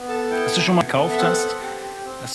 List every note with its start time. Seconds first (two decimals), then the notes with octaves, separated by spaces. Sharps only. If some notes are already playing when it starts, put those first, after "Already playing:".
Already playing: B3
0.08 A4 A5
0.30 E4 G5
0.52 B3
0.74 B3
0.96 A4
1.10 E5
1.17 C4 F#5
1.39 C4
1.62 G4
1.82 G4
2.05 C4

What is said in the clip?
Hast du schon mal gekauft hast, dass